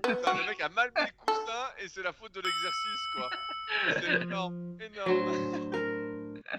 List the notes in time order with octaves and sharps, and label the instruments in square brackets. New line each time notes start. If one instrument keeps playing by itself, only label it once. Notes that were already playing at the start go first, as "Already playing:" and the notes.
[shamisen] B3
F#4
A4
[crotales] E6 C#7
[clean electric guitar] F3
[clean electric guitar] A2 D4 C5 [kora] F#3
[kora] A#4